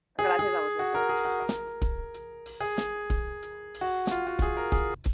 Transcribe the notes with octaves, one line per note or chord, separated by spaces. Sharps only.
G#4
G#4
F#4
A#4
G#4
F#4
A#4
G#4
F#4
F4
F#4
G#4
A#4
G#4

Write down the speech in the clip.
Gracias a vosotros.